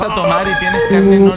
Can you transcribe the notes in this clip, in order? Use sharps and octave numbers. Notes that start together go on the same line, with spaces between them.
D5
G#5
A#4
G3